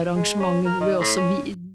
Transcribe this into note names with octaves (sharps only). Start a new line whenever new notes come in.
G#3
C#4
A#4
D#3
A2
C#4